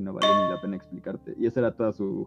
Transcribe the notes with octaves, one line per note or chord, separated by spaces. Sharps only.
D#5 C#6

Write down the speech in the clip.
no vale ni la pena explicarte. Y esa era toda su